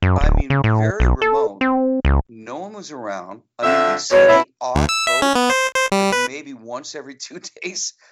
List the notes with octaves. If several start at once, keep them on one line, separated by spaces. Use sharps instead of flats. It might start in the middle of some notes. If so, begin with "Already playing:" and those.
F#2
D1
C#3
A2
B1
A4
C4
C#2
F2 D3 E5
E2 B2 C#5
B2 E4
D2
E6
E5
C#4
B3
C5
C5
G3
B4